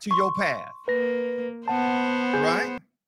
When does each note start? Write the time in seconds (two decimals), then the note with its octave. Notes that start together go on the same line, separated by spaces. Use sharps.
0.11 C6 C#6
0.88 A#3 B4 A#6
1.68 B3 C5 F#5 A5
2.33 G#4 G#5 G6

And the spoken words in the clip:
to your path. All right?